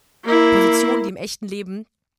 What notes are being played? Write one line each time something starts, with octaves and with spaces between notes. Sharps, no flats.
A#3 E4